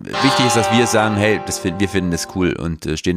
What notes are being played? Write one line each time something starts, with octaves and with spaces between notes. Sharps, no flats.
A#2 G3 C4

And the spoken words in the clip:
wichtig ist, dass wir sagen, hey, das find, wir finden das cool und äh, stehen